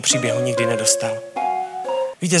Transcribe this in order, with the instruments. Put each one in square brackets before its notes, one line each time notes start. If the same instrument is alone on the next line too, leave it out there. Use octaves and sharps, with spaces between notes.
[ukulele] D4 D#5
[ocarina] C#5 [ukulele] D5
[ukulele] F4 C5
[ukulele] F#4 F5 G#5 [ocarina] F#5
[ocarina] C5 [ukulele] C#5 A#5